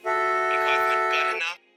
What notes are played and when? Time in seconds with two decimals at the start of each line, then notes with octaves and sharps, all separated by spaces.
0.06 F#4 A4 E5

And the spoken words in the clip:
Because I'm good enough.